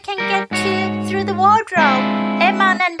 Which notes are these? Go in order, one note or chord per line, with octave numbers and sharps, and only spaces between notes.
G3 A#4
G#2 F#4 C#5
G#3 C4 D4 E4 F4